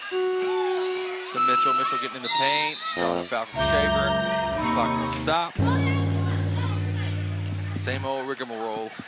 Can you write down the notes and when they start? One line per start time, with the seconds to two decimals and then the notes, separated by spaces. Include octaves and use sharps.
0.13 F#4
1.37 E6
2.31 A#5
2.96 F2
3.56 C#2 F#2 E5 A#5 D6 G6
4.58 D#2 C3 D#4 B5 C#6 E6
5.58 G2 D#3 C4 C#4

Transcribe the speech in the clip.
To Mitchell. Mitchell getting in the paint. Drawing a foul from Shaver. Clock will stop. Same old rigmarole